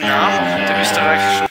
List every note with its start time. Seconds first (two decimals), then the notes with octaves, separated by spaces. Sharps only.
0.03 G#2
0.21 G2
0.39 F2
0.57 G2
0.75 G2
0.83 G#2
0.91 G2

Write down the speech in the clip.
Namen der österreichischen